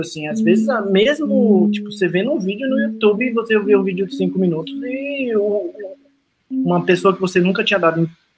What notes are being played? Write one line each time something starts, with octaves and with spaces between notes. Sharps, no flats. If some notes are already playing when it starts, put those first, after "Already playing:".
A3
G#3
A3
A#3
C4
C#4
C#4
C4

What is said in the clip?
Assim, às vezes, mesmo tipo, você vê um vídeo no YouTube, você vê um vídeo de cinco minutos e uma pessoa que você nunca tinha dado